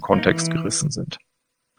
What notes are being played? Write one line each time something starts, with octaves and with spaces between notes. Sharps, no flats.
A#3
D#4
E3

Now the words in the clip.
Kontext gerissen sind.